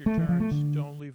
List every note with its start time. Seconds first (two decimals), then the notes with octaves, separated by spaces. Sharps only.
0.06 A3
0.17 E3
0.29 F3
0.40 A3
0.51 D3